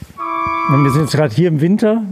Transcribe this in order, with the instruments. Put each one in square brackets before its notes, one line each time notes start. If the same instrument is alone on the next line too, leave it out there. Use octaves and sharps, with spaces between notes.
[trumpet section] E4 C#6 D6